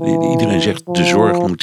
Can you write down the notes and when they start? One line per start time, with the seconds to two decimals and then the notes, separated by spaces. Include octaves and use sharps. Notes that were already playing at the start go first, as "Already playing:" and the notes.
Already playing: E3
0.89 F3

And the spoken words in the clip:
de, iedereen zegt de zorg moet